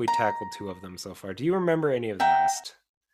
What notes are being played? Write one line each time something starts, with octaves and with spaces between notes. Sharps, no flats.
A#5
E5 F#5 G5 A#5